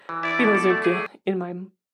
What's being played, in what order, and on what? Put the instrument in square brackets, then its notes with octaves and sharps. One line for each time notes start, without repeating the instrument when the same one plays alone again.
[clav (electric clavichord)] E3
[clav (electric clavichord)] E4 [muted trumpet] D5
[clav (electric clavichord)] B2
[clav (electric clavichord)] A4 [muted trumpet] D5
[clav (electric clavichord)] A3
G#4